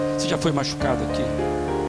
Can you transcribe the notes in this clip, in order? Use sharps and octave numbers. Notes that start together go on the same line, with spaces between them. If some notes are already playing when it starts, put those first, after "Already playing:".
Already playing: D3 C5 D#5
D3
D2 D5 F5
C5 D#5
D3
F4 G#4
D3 G4 A#4